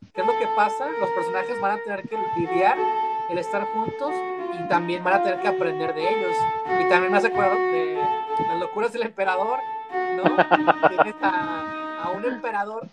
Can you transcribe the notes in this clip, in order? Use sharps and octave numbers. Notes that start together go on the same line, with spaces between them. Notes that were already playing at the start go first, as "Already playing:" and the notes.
A4
A#4
A4
F#4
A4
A4
F#4
F4
D#4
F4
F#4
A4
F#4
F#4
A4
A4
A4
F#4
D#4
D#4
D#4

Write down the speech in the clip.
¿Qué es lo que pasa? Los personajes van a tener que lidiar el estar juntos y también van a tener que aprender de ellos. Y también me hace acordar de las locuras del emperador, ¿no? Tienes a, a, un emperador.